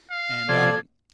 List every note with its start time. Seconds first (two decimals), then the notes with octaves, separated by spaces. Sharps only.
0.11 F5
0.49 C3 F3 A4 D5 G#6